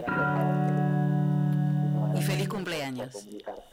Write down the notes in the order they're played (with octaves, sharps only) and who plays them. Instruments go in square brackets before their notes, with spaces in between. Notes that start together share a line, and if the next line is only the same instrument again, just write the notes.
[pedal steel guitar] D3 F#3 B5 F6